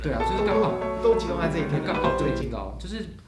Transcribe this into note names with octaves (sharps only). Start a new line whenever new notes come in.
B2 A4
A3
B2 C#5
F#3
A3 C#5
F#3
A3
C#3
G3
D2
D#3
G3
B4
G3 C5
E3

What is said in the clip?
对啊，就是刚好都集中在这一天，刚好最近到，就是